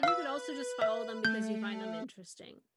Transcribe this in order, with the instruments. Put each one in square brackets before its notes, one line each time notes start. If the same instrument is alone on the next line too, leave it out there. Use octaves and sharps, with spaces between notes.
[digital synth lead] B4 [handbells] F5 E6
[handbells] E5
[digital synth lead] A3 [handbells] G6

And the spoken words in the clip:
And you could also just follow them because you find them interesting.